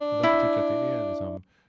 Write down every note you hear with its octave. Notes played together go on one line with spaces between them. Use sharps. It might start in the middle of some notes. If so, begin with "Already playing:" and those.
Already playing: D4
E4